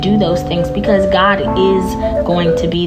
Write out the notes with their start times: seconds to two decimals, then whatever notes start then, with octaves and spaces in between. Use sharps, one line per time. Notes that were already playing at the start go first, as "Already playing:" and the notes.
Already playing: D3 G#3 B3
0.27 C5
0.56 C5
0.85 D5
1.43 B2 A3 C4 E4 A4
2.02 E5
2.16 D5
2.30 C5
2.45 B4